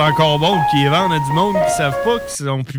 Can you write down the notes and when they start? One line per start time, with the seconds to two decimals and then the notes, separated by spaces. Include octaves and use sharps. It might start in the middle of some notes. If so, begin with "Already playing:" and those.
0.06 A#5
0.53 G#5
1.00 A#5
1.30 A#5
1.55 D#5
1.61 F5
1.92 C#5